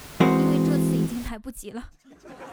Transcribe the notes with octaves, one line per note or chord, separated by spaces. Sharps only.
E3 G#3 C4 F#4 A#4 C5